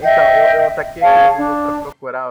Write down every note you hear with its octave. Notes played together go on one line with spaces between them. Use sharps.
D#5 E5 G5
G#4 C#5 F5 A5
D4